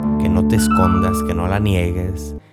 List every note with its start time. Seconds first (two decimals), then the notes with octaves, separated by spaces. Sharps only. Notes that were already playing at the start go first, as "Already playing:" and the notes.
Already playing: D2 D3 A3
0.57 F#6
0.71 E6
0.83 D6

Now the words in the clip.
Que no te escondas, que no la niegues,